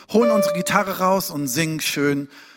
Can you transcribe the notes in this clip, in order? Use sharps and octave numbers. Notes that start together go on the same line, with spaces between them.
D5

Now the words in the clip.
Holen unsere Gitarre raus und singen schön